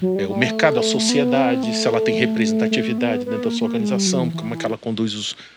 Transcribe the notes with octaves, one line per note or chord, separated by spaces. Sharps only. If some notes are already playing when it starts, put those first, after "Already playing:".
F#3
G3
G3
A3
B3
C4
A3
A3
B3
B3
A#3
A#3
G#3
G3
F#3
E3
E3
E3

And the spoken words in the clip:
é, o mercado, a sociedade, se ela tem representatividade dentro da sua organização, como é que ela conduz os,